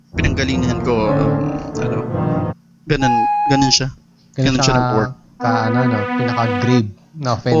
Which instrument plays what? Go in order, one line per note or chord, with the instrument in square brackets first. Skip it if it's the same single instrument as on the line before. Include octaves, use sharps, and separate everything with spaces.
[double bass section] G#1 E2
B1 E2 G#2 F3 A#3
G1 D#2 A2 D3 C4 C#4
D3 D#3
B2 D3 D#3 A3 B3
A#1 G2 B2 D#3 F3
[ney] G#5
[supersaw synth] B3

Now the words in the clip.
pinanggalingan ko, um, ano, ganun, ganun siya. Ganun Ganun siya siya ka, nag-work. ka ano, no, pinaka-grave na offense.